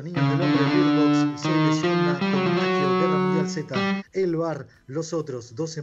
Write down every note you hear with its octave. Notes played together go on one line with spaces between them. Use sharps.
C#3
D3
C#3
D3
D#3
F3
G3
F#3
F3
F#3
G3